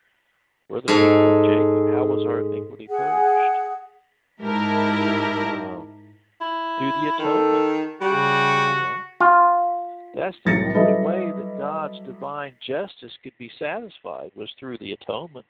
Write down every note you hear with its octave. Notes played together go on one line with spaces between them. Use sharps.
G#2 A4
G#4 F#5
G#2 E4 G4 A#4 A5
E4
D#3 A4
C#3 G3 F#4
F4
C2 A2 F#3 A6 A#6 C#7
F#3 G3 E4 A4 B4 D#5